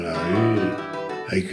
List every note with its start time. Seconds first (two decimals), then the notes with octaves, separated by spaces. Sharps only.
0.14 G2 E3 G3 E4
0.35 D#4 F#4
0.56 D#4 F#4
0.72 F#4
0.78 E4 G4
0.93 G4 B4
1.09 F#4 A4